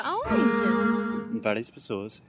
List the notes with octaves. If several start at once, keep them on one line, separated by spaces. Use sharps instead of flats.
G#3 A#3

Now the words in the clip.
Aonde? Várias pessoas.